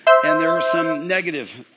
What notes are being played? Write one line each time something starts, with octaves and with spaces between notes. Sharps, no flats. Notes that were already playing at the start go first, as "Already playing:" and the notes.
C5 E5 C6 E6 G6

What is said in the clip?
and there was some negative